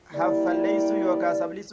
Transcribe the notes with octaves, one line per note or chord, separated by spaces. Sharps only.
G3 A#3 E4 D5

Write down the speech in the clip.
حفليس يوكا سبليس